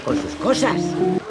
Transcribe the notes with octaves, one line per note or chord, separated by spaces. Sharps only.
D#2 D4
D#4
D3
F3 F4
F#3 A#3 F#4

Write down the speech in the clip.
con sus cosas.